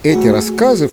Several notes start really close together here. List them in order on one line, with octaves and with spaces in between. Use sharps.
G#4 F#4 A3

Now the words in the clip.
эти рассказы в